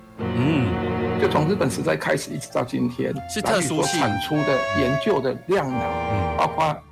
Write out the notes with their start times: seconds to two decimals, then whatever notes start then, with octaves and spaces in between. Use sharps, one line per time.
0.17 F#2 A#2 D#3 F3 F#3
3.15 F5
3.83 G5
4.37 C#5 E5
5.69 E2 A#2 A#4 D5 G5 C6